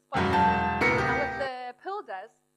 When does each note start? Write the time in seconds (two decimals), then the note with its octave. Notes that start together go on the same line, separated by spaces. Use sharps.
0.14 E1 F#2 F#3 G3
0.33 E1 A5 G6
0.81 D1 C3 B3 A#4 A#6 C#7
0.98 G4